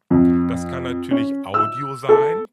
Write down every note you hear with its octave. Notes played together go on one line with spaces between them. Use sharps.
F2
C#4
E6
A4